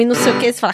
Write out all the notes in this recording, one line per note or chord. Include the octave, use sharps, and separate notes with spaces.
B2 D3 G3 B3